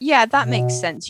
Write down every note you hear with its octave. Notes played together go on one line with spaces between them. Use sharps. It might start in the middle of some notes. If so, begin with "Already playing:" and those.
B2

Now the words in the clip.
Yeah that makes sense.